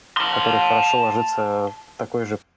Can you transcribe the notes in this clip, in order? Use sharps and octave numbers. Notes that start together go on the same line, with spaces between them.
A5 C6